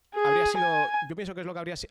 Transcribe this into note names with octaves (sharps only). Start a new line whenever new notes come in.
G#4
G#5